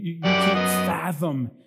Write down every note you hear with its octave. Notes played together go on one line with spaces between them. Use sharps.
F#2 F#3 G4 D5 F#5
B3 D#5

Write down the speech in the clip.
you, you can't fathom